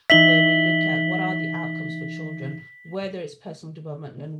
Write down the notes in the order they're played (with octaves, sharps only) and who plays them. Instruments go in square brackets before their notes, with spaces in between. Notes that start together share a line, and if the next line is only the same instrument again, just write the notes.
[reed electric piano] E3 D#4 E5 [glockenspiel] B6 F#7 G7